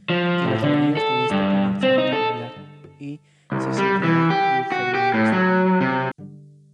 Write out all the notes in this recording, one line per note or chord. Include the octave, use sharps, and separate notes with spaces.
F3
A2
D3
A4
G2
C4
D#4
A4
C2
G3
E3
G4
F#4
G4
A2
F#3
C3